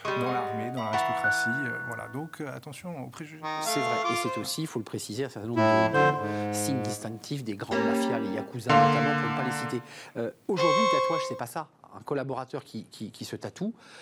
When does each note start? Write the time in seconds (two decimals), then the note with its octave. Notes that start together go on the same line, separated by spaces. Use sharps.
0.05 G3 G#3 C#6
0.26 D#5 F#5
0.77 E5 B5
0.93 E3 F#5 A#5 C#6 A6
1.24 F#6
3.42 D#3
3.66 A3 F5
4.04 F4 D6
4.24 C5
5.56 A2 E4
5.93 D3 C5
6.20 G#2
7.71 G3 A#3 C#4
8.69 D3 A#3 F5 C6
10.57 C5 C#6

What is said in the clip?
dans l'armée, dans l'aristocratie. Euh, voilà, donc euh, attention aux préjugés. C'est vrai, et c'est aussi, il faut le préciser, un certain nombre de, signes distinctifs des grandes mafias, les yakuza notamment, pour ne pas les citer. Aujourd'hui, le tatouage, c'est pas ça un collaborateur qui, se tatoue,